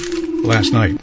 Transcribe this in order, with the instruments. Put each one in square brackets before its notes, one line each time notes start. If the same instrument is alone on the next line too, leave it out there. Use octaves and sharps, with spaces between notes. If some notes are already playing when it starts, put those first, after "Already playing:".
Already playing: [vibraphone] F4
E4
D#4
C#4
D4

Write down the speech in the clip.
last night.